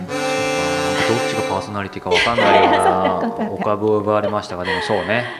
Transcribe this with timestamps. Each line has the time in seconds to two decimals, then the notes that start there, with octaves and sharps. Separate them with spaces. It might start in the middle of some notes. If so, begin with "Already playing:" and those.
0.08 D3 C4
2.40 F#3 G#3 A#3 D4 F4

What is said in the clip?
そうか。なんかどっちがパーソナリティか分かんないようなお株を奪われましたがでもそうね。